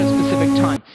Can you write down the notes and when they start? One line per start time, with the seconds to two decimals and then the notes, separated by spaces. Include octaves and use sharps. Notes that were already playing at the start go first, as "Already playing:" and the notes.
Already playing: A2 C#4